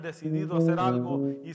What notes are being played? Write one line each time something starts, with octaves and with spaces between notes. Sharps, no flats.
D#3
E3
B2
C#3